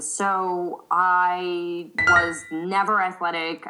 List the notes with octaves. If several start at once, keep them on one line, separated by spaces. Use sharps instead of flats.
B6
F6
A#6